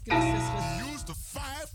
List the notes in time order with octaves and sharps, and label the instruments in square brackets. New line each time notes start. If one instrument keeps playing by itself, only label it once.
[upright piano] B1 E4 A5 A#6 D7 D#7